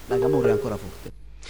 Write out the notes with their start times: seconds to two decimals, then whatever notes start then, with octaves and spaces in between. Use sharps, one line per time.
0.11 G4
0.22 A#4
0.33 A#4
0.44 G#4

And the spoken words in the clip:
La camorra è ancora forte.